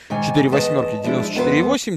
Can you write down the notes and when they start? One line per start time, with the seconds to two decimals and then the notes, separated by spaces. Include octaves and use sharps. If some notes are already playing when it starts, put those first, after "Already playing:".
0.10 G#2 D#3 G#5
0.51 E2 B4 D#5 A5
1.04 F3 G#3 D4 E4
1.35 F2 B3 C#4 B4 C5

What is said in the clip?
четыре восьмерки девяносто четыре восемь.